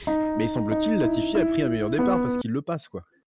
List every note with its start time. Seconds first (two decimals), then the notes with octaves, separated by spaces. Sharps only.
0.07 D#4
0.71 D#4
1.03 E4
1.35 E4
1.99 B3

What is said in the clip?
Mais semble-t-il, Latifi a pris un meilleur départ parce qu'il le passe, quoi.